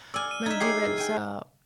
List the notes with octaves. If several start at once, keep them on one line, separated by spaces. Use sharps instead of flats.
D5 G#5 E6 F6
D#7
D#4 E5 G#6
G4 G#4 C#5 C7
G5 G#5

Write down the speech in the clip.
men alligevel så